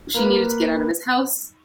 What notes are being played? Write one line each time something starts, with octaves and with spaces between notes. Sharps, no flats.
A#3 B4